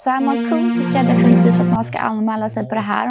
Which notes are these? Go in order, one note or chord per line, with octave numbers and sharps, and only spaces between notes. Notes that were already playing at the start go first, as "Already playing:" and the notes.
A#3
F3
G3
F3